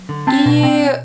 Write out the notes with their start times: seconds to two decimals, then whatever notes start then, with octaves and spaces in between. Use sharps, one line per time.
0.09 D3
0.27 C4 A5
0.45 B2
0.63 C4 G5